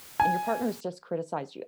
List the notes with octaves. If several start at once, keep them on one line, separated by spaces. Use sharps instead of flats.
G#5